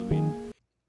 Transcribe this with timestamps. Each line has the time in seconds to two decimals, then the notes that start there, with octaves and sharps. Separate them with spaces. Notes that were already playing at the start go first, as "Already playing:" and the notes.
Already playing: A#3
0.11 D#3 G#4